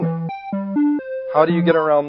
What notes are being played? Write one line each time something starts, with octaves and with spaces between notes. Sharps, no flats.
E3
G5
G3
D4
C5
B4
F3
B5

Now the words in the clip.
me, how do you get around